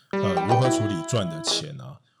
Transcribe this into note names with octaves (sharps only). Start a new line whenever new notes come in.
G3
G5
G3 B4 G5
E4 F#4
E3 G#3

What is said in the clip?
呃，如何处理赚的钱啊？